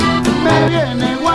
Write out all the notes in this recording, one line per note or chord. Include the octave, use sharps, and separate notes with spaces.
B2
G#3 C#4 E4 G#4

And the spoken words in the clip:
Me viene